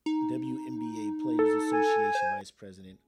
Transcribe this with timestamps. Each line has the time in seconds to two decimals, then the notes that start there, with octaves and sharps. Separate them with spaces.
0.06 D#4
1.39 A4
1.73 G#5
2.15 C5